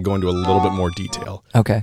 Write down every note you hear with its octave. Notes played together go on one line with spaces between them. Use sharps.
D#6
E6
D6
B3 D4 F#4 D#6
C#6
D6
F#3 A#3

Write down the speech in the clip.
go into a little bit more detail okay.